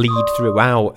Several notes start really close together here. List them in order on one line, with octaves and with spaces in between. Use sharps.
D#6 C#6 C6 D5